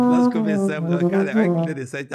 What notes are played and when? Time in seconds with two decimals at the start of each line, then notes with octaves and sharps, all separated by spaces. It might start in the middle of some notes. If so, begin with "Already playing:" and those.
Already playing: B3
0.34 A3
0.44 G#3
0.56 G3
0.77 E3
0.89 F3
1.00 F3
1.11 G3
1.33 A3
1.44 F3
1.54 E3